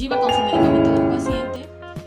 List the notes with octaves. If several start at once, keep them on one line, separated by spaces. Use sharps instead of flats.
B4 G5
G#5 F7
F#1 D#2 G#2 C#4 E4
C5